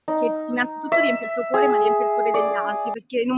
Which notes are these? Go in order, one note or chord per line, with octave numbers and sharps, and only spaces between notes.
D#4
E5
G#4
D5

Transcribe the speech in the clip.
che innanzitutto riempie il tuo cuore ma riempie il cuore degli altri perché in un